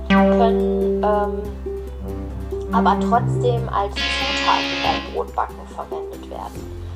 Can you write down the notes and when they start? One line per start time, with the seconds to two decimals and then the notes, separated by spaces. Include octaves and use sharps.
0.10 G3
1.99 G2
2.31 G2
2.68 G3
3.14 C2
3.97 C#4 F4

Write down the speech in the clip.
können ähm, aber trotzdem als Zutaten beim Brotbacken verwendet werden.